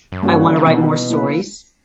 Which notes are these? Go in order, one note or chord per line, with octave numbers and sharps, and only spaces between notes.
F#2
G2 G3 A#3 C#4 F#4
D3
C#3
B2 E3 B3 E4
A#3 E4 B4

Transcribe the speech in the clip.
I want to write more stories.